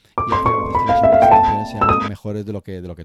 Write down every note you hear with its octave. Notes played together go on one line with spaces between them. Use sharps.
D6
C6
C#6
B5
F5
E5
F5
G5
A5
E6
D#6